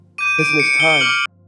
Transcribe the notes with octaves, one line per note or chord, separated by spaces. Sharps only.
D6 G6 D#7
D7
C#7
D7
G7
G7
D6 F6 F#7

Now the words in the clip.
Listen, it's time